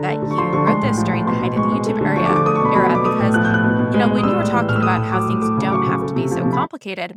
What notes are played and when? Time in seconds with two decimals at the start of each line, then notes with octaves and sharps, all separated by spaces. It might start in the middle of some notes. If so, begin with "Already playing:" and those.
Already playing: D3 A#5
0.09 A3
0.23 D3
0.31 C#6
0.38 F3 C6
0.53 D3 C#6
0.67 G#3 C6
0.82 A2
0.97 F3
1.12 A2
1.26 B2 C6
1.41 B2
1.56 G#3 C#6
1.72 G#3
1.86 A3
2.01 D3
2.16 F3 C#6
2.26 D6
2.30 D3
2.36 D6
2.46 A3 D#6
2.55 C#6
2.60 B2
2.65 B5
2.75 F#3 B5
2.90 B2 D6
3.05 A3 D#6
3.20 A2
3.34 F3 F#6
3.45 G6
3.49 A2 F#6
3.64 B2
3.79 B2
3.94 G#3
4.10 G#3
4.18 D#6
4.23 G3 E6
4.38 A2
4.54 E3
4.69 A2 F6
4.76 E6
4.83 A3 D#6
4.98 A2
5.12 F#3 D6
5.28 A2
5.42 A3 D6
5.57 C#3
5.68 D6
5.72 F#3 C#6
5.87 C#3
6.02 A3
6.16 C3
6.32 F3
6.46 C3
6.53 B5